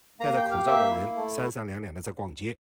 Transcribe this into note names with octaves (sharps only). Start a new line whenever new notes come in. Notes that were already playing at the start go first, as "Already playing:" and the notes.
A#3 A#5
G5
G4
F5
A#3 E5
E4
A3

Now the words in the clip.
戴着口罩的人三三两两的在逛街，